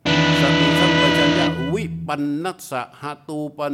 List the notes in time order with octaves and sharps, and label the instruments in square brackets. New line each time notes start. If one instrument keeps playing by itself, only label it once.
[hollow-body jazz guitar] E2 D#3 [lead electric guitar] D4 E4 [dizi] B4